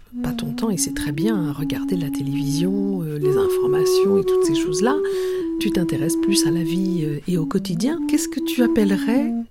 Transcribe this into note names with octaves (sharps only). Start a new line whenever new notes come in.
B3
A#3
B3
C#4
D4
E4
D4
C#4
F#4
G4
F#4
G4
F#4
E4
F#4
G4
F#4
E4
C#4
G3
A#3
D4
E4
E4
E4
D4
C#4
A#3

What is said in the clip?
pas ton temps, et c'est très bien, à regarder la télévision, euh, les informations et toutes ces choses-là, tu t'intéresses plus à la vie et au quotidien. Qu'est-ce que tu appellerais